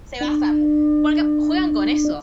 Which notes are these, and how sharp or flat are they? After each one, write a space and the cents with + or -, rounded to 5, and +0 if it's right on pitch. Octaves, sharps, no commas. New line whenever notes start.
D4 +35